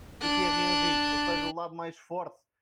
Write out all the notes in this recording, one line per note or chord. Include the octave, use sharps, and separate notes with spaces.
D4 F#6